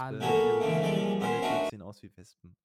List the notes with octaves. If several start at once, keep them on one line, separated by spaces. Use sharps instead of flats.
G#3 A#3 B3 F#4 A4 A#4
G#2 C#3 E3 A3 A#3
A#2 F3 G3 G#3 D5
B3 C#4 A#4 C5
A3 D4 D#4 F#4 A#4 C#6